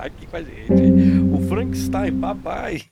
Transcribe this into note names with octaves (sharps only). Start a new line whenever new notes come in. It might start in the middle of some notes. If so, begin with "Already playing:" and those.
F#2 G3 C4